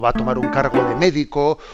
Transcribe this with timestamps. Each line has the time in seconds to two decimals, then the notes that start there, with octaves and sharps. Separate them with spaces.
0.15 A3
0.43 D4
0.74 C4 D4 F#4 B4